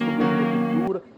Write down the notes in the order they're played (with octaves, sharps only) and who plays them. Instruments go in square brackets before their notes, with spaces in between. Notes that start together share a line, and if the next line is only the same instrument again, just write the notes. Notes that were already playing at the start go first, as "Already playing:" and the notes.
Already playing: [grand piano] D#3 F#3 C#4 [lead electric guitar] A#3
[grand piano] D#3 F#3 C#4 F#4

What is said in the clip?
sobre ovinocultura.